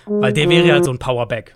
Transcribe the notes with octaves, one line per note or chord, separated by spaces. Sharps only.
G#3
F3